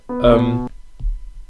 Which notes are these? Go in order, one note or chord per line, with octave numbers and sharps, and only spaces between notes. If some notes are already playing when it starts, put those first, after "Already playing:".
B3
B2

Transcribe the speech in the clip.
Ähm,